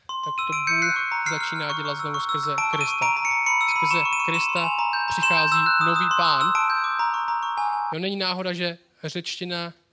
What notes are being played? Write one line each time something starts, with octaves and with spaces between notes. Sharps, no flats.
C6
C6
E6 D#7
E6 D7
G6 C#7
F#6 C7
C#6
A#5
F6 C7
F6
F6
C#6
C#6
E6
C#6
E6
E6
A5 D7
C#6
D#7
C#6
A#5 D7
A#5
C#7
A#5
B5 C#7
E6
D#7
B5
C#6 E7
C#6
D#7
C#6
C6 E7
C6
F7
G#5
A#5
G6
A#5
C6 E7
G6
E6
F#6
D#6
D#6
C6
E6
E6
A5 D7
G6
D6
A#5
C#6
A#5
C#6
G#5
G#5